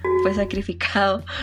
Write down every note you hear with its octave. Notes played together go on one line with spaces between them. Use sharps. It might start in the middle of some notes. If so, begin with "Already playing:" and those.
F#4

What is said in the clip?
fue sacrificado